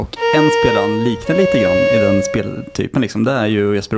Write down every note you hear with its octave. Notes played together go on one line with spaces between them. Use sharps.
A#4
C#5